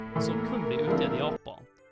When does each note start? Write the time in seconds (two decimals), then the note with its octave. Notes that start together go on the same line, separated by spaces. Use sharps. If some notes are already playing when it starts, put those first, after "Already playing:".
Already playing: A2 A3
0.16 A2 E3 A3 A#3 A#4
0.87 D3 F3 G#3 C4 E4